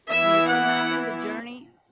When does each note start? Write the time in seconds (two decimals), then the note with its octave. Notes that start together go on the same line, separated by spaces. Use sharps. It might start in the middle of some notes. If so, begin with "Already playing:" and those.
0.11 E3 B3 E4 E5
0.49 F#5